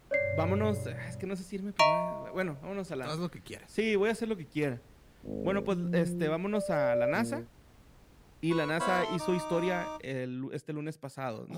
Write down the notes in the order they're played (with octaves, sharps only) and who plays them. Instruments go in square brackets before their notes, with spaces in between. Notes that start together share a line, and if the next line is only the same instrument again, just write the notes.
[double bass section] G2 B2 [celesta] C#5 D5 C7
[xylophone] D#5 E5 A#5 C#6 D7 D#7
[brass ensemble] G#1
F3
D5
A#2
[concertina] B4 C#6
B3 E4 C5 C#5 F5 B5
A4 E5 C6
D#4 D6